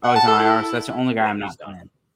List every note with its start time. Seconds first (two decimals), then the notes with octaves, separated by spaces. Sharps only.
0.04 F#5
0.16 A5
0.27 A4
0.39 E4